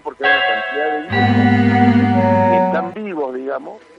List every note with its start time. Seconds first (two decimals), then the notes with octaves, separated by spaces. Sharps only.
0.24 C5 C#5 E5 F#5
1.10 G#2 A#3 B3 G4
2.13 F#3